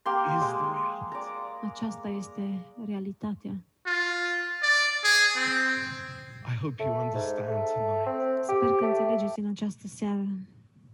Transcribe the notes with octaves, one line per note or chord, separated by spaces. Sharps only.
A#3 G4 C6
G#3
D5 A#5
F4
D5
G#4
C4
A3
G#2
A3
C4
G4
A3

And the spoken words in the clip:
is the reality. Aceasta este realitatea. I hope you understand tonight. Sper că înțelegeți în această seară.